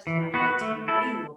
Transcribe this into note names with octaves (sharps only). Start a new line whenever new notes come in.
E3
B3 F#4 B4
A3
E4 A4